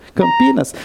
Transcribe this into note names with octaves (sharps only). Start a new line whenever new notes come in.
A#5